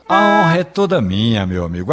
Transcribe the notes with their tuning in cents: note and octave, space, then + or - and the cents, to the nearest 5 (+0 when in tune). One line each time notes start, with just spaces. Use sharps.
E4 -5